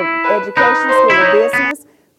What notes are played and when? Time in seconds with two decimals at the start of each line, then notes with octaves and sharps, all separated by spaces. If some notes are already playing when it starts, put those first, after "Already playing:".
Already playing: E4
0.24 B4
0.56 D#4 B4
0.88 C5
1.10 E4
1.20 D#4 C#5
1.53 B3